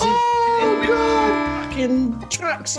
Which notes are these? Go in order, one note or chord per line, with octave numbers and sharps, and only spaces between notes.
D4 E4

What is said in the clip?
Oh God! Fucking tracks.